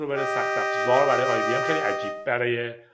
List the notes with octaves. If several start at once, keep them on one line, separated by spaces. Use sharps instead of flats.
G4 D#5